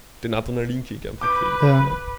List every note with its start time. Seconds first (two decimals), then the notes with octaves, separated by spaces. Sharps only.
1.21 B4 D6 G6 D7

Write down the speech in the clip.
den Adrenalinkick einfach kriegen. Ja.